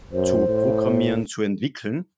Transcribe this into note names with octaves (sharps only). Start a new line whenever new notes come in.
F#2 C5
A2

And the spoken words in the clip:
zu programmieren, zu entwickeln.